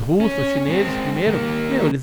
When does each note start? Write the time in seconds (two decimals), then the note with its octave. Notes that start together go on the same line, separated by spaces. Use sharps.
0.20 C#4
0.70 G#3 C4
1.27 D#3 A#3